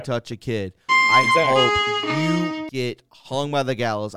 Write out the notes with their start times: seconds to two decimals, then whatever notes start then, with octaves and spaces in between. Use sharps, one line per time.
0.89 C6
1.55 G#4
2.05 D#4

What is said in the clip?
touch a kid, I Exactly. hope you get hung by the gallows.